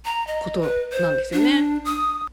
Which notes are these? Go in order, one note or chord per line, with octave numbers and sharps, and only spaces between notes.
A#5
D#5
B4
C5
D4
D#6